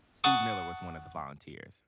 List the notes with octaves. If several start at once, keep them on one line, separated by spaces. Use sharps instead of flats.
F#5 A5 C#6 D#6